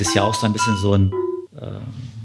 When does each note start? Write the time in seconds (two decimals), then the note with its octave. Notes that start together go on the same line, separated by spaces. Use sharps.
0.05 E4 G5 C6 G6 F#7
0.21 B5
0.58 B5 F6 E7 F#7
0.73 F#7
1.12 F4 F#4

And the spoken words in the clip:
ist ja auch so ein bisschen so ein äh,